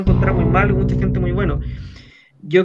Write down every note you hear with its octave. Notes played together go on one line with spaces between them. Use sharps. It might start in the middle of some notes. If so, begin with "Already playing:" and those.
F#1 B1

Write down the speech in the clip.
encontrar muy mal y mucha gente muy bueno. Yo